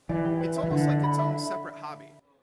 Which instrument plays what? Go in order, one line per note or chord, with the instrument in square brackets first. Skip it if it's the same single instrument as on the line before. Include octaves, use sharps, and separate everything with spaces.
[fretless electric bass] E3 [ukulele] D5
[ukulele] G4
B4
E5
[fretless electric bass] E3
[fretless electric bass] D3 [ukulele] E4
[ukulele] D5
B5
E5